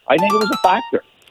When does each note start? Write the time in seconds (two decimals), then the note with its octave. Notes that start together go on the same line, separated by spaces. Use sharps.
0.18 A5
0.30 D6
0.41 F6
0.53 E6
0.64 A#5